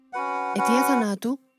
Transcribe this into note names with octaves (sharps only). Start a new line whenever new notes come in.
C#4 F#4 B4 F#5
C#4 F#4 B4 F#5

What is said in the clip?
Αιτία θανάτου,